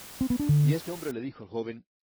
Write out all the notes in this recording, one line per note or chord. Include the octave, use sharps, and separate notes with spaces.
C4
B3
D4
D3